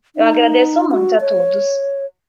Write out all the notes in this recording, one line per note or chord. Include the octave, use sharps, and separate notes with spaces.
D#4
F#4
C#5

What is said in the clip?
Eu agradeço muito a todos.